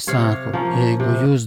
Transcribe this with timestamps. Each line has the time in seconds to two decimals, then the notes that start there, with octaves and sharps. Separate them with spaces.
0.07 C3 C#5 F5
0.53 F3 A#3 C#4
1.00 C3